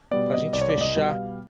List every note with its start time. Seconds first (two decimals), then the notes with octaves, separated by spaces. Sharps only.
0.11 B2 G3 B3 D5
0.33 D#5
0.53 C2 D5
0.61 C#5
0.69 D5
0.81 D#5
0.95 B2 G3 B3
1.09 F5